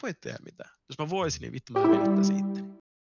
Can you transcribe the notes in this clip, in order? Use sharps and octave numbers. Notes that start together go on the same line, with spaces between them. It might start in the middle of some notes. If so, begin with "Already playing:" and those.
G4
E4
G3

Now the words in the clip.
voi tehdä mitään. Jos mä voisin, niin vittu mä venyttäisin itteni.